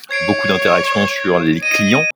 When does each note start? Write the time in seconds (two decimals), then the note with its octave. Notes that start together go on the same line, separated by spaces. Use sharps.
0.11 C#5 G#6 C7 D7
1.63 D#5 D#7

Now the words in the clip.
beaucoup d'interactions sur les clients.